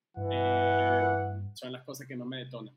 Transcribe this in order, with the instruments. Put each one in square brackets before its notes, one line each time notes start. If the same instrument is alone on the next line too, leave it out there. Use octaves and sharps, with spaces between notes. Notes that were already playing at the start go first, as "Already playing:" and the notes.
[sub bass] G2 [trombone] E3 [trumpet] F#5